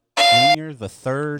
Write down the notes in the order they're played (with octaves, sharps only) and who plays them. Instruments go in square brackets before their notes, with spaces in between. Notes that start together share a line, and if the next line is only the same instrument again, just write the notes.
[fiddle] F5